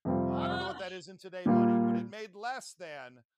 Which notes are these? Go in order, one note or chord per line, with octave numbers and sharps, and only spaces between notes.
F2 C3 G3 C4 F4
A#2 G3 A#3 F4